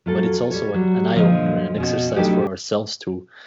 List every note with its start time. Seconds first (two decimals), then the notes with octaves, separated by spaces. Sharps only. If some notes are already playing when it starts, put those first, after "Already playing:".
0.06 F#3 F4 A4
0.51 G3 C#5
0.74 F#3 G3
1.15 A#2 D3 F3 F4 D#5
1.78 B2 C#4
2.16 F#3 G3 A3 D4 D#4 G4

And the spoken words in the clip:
But it's also an, an eye opener and an exercise for ourselves to